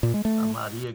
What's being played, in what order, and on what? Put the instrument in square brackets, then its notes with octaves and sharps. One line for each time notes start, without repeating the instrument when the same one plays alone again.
[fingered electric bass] A#2
G#3
A3